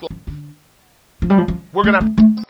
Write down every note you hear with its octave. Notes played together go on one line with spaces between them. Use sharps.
F3
D3
F3
G3
F3
F3
A3
A3
A3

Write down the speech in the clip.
life. We're going to have to trust